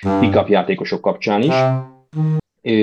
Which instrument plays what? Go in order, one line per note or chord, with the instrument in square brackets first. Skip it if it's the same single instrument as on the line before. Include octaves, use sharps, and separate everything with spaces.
[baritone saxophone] G2
C3
D#3